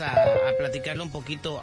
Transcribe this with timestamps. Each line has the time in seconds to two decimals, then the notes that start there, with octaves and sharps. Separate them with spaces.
0.07 A5
0.17 E5
0.26 C#5
0.36 C5